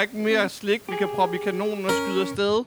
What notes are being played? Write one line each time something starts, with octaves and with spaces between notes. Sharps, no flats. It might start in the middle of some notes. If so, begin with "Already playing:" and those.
G4 G#4
C#4 A#4